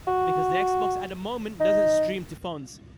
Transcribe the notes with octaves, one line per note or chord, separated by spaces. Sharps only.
F#4
D#4